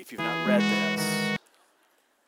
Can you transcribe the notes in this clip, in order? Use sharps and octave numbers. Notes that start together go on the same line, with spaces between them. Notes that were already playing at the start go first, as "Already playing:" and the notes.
E3 G#4
G#3
F#4
E3
D#3 F#4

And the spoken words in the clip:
if you've not read this.